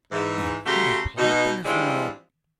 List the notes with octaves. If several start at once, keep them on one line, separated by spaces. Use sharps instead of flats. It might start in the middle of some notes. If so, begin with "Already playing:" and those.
G#2 E3
C#3 A3 F#4 G4 A#5 C6
B2 D#4
E3 G3 G#3 C4 D4 F4